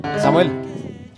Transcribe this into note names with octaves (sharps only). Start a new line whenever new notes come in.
D3
G#3
E4
C3